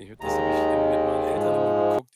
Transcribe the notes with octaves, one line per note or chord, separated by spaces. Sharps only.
D#2 D#3 G#3 A#5
G#2 F3 G#3